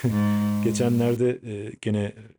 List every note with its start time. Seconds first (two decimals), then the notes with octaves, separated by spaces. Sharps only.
0.11 G#2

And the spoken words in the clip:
geçenlerde e, gene